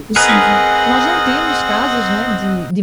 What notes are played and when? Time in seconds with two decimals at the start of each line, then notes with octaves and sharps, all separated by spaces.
0.16 C4 G#4 A#4 B4 D#5 F#5